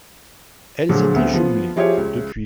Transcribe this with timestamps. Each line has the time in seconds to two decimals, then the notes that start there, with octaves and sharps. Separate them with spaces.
0.89 A#2 D3 F3 F#3 G#3
1.14 D2 B3 C4
1.33 F3 B3 F4
1.76 F3 E4 F4 G4 G#4 C#5
1.97 C#2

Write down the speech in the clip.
Elles étaient jumelées depuis